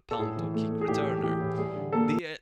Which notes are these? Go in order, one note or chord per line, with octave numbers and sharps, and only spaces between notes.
A4
A2 G#4
E3
A3
A3
G#4
A2 G4
E3
E3 G4
A2
G3 G#4
D3
A#3 A4